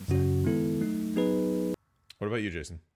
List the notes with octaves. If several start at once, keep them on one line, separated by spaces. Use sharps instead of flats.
F#2 C#3 F#3 C#4 F#4
D#3 G#3 B3 E4 A4
F#3 A3 D#4
F#3 B3 D#4 G#4 B4